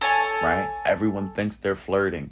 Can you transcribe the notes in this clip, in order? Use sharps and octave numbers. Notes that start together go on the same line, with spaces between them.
A4 C#5 G#5 A5